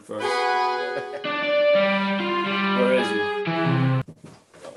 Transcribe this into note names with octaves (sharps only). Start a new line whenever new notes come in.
B3 F#4 G#4 B4
D4
D5
G3
F4
G3
G#4
E3
C3